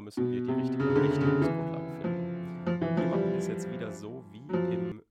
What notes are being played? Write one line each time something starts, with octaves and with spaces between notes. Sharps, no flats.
B2
C3
C#3
C#3
D3
C#3
C#3
D3
E3
F3
F3
E3
F3
G3
F#3
F3